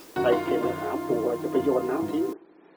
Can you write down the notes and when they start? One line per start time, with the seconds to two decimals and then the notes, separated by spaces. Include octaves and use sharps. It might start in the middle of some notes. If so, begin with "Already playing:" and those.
0.16 F#2 D#3 F#4
0.32 F4
0.47 F4
0.62 F#2 D#3 F4
1.08 F#2 D#3
1.54 F#2 D#3 F4
2.01 G#2 E3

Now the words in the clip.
ใส่เข่งแล้วหามปู่ว่าจะไปโยนน้ำทิ้ง